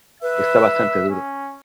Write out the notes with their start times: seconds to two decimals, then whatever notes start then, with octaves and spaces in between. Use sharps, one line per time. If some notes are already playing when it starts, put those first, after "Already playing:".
0.22 B4 E5
1.10 C#4